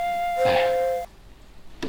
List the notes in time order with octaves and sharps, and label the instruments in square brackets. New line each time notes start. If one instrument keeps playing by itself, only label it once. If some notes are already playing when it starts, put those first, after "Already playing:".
Already playing: [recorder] F5
[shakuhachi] C5